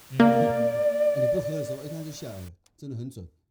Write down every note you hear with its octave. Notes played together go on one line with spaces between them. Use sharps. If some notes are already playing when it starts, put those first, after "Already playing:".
A#3 D5